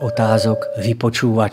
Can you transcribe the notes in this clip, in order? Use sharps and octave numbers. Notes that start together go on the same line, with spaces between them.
D5
C#5
D5